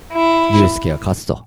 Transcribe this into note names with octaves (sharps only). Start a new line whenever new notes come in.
E4